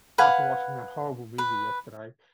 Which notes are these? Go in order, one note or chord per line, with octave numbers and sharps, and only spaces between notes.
B4 F5 F#5 G#5
B4